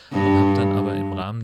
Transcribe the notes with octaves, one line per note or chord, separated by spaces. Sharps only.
G2